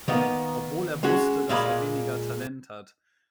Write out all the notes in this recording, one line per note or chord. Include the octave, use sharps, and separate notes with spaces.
D#3 A#3 B3
G#3 C#4 F#4
A#2 G#3 A#3 F5 B5